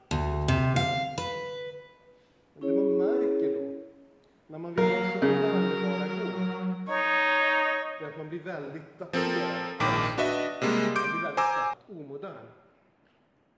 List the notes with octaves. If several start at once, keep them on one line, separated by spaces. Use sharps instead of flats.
D2
C3
F5
B4
C#4 E4 G#4 C#5
F#3 A#3 A#4 F5
C#3 A#4
D#4 C#5
F3 C4 A4 A#4
A#1 G#2 D#3 G5 D6
D4 F#4 B4 D#5 E5
C3 G3 G#3 A#3
C6 D6 G6 D7
C5 G#5 A#5 D6 E6